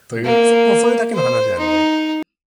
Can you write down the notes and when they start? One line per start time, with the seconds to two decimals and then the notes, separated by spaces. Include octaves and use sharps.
0.24 A#3
1.14 C5
1.59 D#4